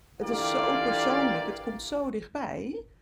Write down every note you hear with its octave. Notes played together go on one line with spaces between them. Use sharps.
D3 E3 A#3 F4 G4 D5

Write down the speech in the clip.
het is zo persoonlijk. Het komt zo dichtbij,